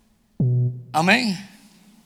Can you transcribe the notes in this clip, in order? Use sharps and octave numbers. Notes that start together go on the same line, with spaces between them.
B2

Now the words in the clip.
Amén.